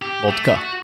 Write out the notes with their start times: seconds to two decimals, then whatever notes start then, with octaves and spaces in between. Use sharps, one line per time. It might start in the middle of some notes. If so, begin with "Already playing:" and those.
0.02 G4
0.28 A3
0.55 F#4